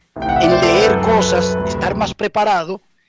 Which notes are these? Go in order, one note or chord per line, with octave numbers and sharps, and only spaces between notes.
D2 C3 E3
G5
F#5
E5
D5
C5
A4
B4
F#2 F#3 A4
B4
D2 C3 F#3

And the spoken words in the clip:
en leer cosas, estar más preparado